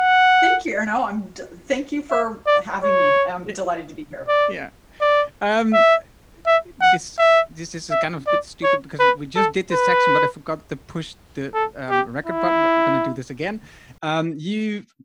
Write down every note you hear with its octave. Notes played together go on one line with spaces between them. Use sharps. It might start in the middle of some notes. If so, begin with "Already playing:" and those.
Already playing: F#5
E5
D5
C#5
D5
D5
E5
E5
F#5
E5
E5
D5
C#5
B4
A4
B4
A4
G4
E4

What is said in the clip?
Thank you, Erno. I'm d- thank you for having me. I'm delighted to be here. Yeah. Um, this this is kind of a bit stupid because we just did this section, but I forgot to push the um, record button. I'm gonna do this again. Um, you